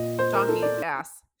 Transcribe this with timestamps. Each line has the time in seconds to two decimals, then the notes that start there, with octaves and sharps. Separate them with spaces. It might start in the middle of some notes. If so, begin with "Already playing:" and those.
Already playing: A#2 D#5
0.19 C5
0.33 A#4
0.48 A4
0.62 D5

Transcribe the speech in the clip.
Donkey ass.